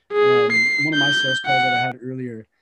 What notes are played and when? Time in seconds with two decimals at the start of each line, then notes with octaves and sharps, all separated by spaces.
0.13 G#4
0.52 C7
0.94 G6
1.46 F#5